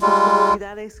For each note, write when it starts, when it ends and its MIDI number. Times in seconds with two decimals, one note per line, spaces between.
0.01 0.54 55
0.01 0.54 56
0.01 0.54 65